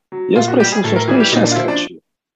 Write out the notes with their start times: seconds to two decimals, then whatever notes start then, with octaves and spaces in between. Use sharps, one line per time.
0.12 F#3
0.36 A#2 F4
0.48 F#4
0.60 G3 G4
0.72 G#4
0.84 A2 A4
0.96 A#4
1.08 E3 G3 G#4
1.20 G4
1.32 A#2 D#4
1.44 D4
1.51 F4
1.56 F3 E4
1.68 D4